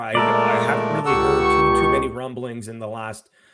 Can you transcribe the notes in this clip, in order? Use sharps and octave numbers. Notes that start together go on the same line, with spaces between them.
A#2 G#3 A3 A4 A#4 D5
C#2 D3 G4 F#5 C#6 E6
B2 B3